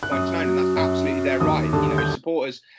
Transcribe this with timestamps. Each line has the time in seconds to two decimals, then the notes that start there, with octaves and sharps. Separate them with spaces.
0.03 F#6
0.11 F#2 D#6
0.44 F#3
0.76 F#2
1.09 F#3
1.40 D#2 D#6
1.73 D3 G3 A5
1.98 G6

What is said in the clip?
points known, and that's absolutely their right. You know, supporters